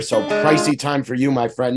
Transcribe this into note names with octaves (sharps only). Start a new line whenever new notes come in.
D4
G#3
F4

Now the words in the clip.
So pricey time for you, my friend.